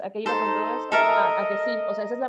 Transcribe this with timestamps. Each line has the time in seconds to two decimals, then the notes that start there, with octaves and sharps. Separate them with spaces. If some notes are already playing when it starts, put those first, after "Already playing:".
0.26 D#4 A4 C5
0.92 A4 A#4 D#5 E5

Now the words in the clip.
¿a qué iba con todo esto? Ah, a que sí, o sea, esa es la